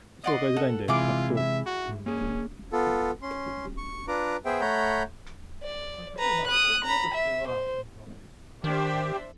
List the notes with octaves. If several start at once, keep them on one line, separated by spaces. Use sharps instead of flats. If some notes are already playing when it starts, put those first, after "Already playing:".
D5 D#5 F#5 C6
A4 F#5
C3 E3 G#3 E4 F4 G#4 D6
E5
F#4
A#3 C#4 G#4
B3 F4 A4
C#4 C6
C#6
D4 F4 B4 A#5 D6
B3 G#4 C5 E5 G5
A3 C#5 F#5 A#5 B5 G6
D5
B4 A#5
D#6 F#6
A#5 B5
E5
C5
D#3 D4 G4 C5 E5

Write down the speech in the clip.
と分かりづらいんで書くと、うん。まあ、例えば1つ目としてはこの目でするかな、はい、